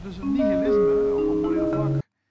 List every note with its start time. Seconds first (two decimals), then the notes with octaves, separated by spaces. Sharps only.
0.23 C#4
0.39 D#5
0.65 G#4
1.18 D#4
1.44 E4
1.56 D#5
1.73 C#3